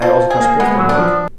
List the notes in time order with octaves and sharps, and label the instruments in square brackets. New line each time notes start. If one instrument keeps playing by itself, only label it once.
[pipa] F3
G#4
[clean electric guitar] A#3
[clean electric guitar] G#3 [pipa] B3
[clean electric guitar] F#3
[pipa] D4
[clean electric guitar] F3